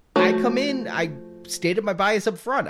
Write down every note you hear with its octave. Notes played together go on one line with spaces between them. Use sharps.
F3 A3 F#4 C#5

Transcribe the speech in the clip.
I come in, I stated my bias up front.